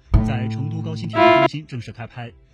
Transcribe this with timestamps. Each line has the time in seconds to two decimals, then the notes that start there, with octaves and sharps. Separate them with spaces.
0.14 A2
1.15 E4 F4